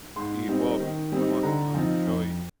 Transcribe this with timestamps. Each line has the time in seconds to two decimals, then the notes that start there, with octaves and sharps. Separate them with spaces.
0.16 G#2 C6
0.48 G3 C4 D#4
0.80 D#3
1.12 G3 C4 D#4
1.43 D3 A#5
1.74 F3 C4 D#4
2.06 F2